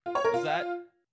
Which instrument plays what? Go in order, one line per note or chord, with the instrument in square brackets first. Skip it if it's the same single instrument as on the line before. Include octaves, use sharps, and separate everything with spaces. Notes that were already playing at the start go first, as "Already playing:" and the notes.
[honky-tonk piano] F4
C#5
A#4
F4